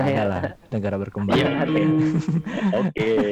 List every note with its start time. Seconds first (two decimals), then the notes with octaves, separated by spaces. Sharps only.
1.34 D3
1.46 C#3
1.57 E2
1.68 D#3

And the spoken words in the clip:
ada lah negara berkembang. Iya, oke